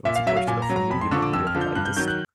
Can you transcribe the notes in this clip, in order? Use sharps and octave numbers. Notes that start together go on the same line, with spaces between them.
A#2 E5
F5
F#3 E5
F5
A#2 G#5
A#5
F#3
A#5
F2 B5
C6
D3 F3 C#6
D6
F2 E6
F6
D3 F3
G6
G2 F#6
G6
D#3 F#3 G6
F#6